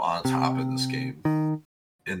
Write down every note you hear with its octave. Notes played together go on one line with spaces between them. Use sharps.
C3
D#3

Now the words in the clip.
on top in this game in